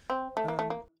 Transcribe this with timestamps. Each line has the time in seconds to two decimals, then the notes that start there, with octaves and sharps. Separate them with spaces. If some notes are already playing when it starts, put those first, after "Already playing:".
0.10 C4
0.37 A3
0.48 A#3
0.59 A3
0.70 A#3